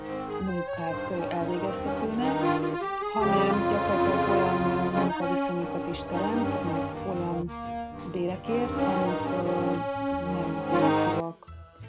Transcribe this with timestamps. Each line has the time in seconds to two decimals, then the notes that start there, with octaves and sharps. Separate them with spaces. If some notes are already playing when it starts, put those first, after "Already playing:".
Already playing: G#2 D#3
0.08 C4
0.28 G#4
0.47 C5
0.67 C#5
0.86 G2 D#3 C5
1.16 C#4
1.45 D#4
1.64 C4
1.84 C#4
2.22 D#4
2.42 F4
2.62 F4
2.73 F4
2.81 G4
3.01 G#4
3.20 F2 C#3 G4
3.49 F4
4.96 C#4
5.08 D#4
5.20 C#4
5.54 G2 D#3
6.13 D#4
6.34 D#4
6.42 C#4
6.66 D#4
6.72 C#4
6.91 A#3
7.10 C4
7.30 A#3
7.47 A#3
7.88 G2 D#3
8.47 C4
8.76 C#4
9.05 D#4
9.25 C#4
9.45 C#4
10.22 G#2 D#3
10.72 F4
10.81 D#4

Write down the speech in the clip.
munkát elvégeztetőnek, hanem gyakorlatilag olyan munkaviszonyokat is teremt, meg olyan bérekért, amik nem méltóak